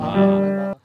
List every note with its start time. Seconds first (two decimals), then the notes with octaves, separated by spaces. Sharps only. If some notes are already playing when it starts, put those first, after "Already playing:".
Already playing: A#1 A#2
0.14 G3